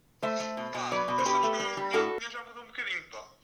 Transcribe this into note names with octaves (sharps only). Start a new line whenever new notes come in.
A3 C5 E5
A3
B2
B2
F#3 B4 D5
B2
C5
B2 G4 B4
A3
G3
G3
A2 F#4 A4